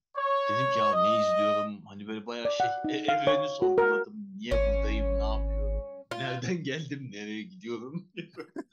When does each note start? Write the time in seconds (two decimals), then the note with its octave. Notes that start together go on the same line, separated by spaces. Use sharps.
0.17 C#5
0.92 D#5
2.45 D5
2.60 F#5
2.84 D#4
3.08 F5
3.27 C#5
3.62 F#4
3.78 A#4
4.51 G#1 C#4
6.11 F4